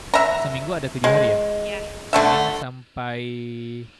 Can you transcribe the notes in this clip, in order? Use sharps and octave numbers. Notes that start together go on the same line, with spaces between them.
E5 A#5
G#3
D3 A3 E5